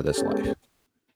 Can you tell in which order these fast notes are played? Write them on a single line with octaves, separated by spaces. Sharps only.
A4 G4 C#4 B3 G#3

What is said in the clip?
of this life